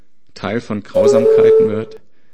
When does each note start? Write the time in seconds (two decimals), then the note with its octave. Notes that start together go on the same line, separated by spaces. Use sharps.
0.95 C#5
1.04 G#4
1.14 C#5
1.23 A4